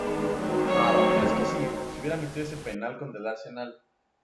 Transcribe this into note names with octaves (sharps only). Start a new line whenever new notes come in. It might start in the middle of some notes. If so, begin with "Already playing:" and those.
Already playing: D#3 G#3 B3 D4
D#3 F#3 A3 C4
C#5